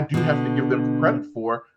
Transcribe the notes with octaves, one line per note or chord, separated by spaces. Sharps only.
B2 D3